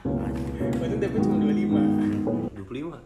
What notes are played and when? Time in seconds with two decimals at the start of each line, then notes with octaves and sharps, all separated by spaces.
0.05 C#2 B2 A#3 C#4 E4
0.60 C#2 B2 A#3 C#4 E4
1.16 G#2 D#3 G#3 B3 F#4
1.70 G#2 D#3 G#3 B3 F#4
2.26 A#2 F#3 B3 E4 B4